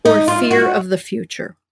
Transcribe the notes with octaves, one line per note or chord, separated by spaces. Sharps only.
D#4
F4
F#4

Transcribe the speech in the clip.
or fear of the future,